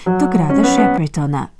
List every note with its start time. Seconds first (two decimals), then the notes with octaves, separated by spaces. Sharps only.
0.06 F#3
0.49 C#4
0.63 B3
0.78 B3